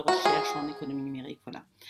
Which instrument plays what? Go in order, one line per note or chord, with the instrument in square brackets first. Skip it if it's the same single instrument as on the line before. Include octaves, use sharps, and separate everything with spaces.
[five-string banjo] F#4
G#4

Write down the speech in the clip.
recherche en économie numérique, voilà.